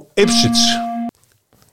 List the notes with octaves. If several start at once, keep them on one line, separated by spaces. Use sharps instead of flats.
A#3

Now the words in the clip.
Ipswich.